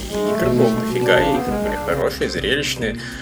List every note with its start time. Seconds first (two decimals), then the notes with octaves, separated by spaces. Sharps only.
0.08 G#3
0.23 A3
0.39 B2
0.55 A3
0.70 B2
0.85 B2
1.01 D4
1.17 C#3
1.33 B3
1.47 G#3
1.64 D4
1.79 C#3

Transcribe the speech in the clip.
И игр было дофига, и игры были хорошие, зрелищные.